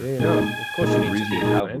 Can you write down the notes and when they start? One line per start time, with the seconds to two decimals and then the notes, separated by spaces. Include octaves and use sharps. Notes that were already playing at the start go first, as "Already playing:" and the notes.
0.20 A#2 G#3 D#4 G#5
0.81 A#2 G#3 D#4
1.31 A#5
1.41 A#2 G#3 D#4 G#5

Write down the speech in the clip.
Yeah, you know, of course you the need to reason we it, have man.